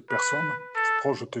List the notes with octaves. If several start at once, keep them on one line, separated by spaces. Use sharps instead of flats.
B4
A4